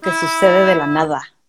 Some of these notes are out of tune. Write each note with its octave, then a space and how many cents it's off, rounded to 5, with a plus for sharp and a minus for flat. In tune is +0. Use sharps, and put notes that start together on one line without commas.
E4 -15